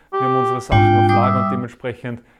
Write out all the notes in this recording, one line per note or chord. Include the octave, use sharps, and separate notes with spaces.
G4
G#2 G#3 C4 D4 F4 G5
G3 G5 D6 D#6
E5